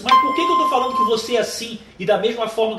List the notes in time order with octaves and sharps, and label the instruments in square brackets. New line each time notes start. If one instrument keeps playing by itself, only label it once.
[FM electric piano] C6